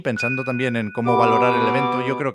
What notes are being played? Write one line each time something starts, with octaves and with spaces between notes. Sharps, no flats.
F#6 D#7
B2 G4 F#5 B5 D6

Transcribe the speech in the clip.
pensando también en cómo valorar el evento, yo creo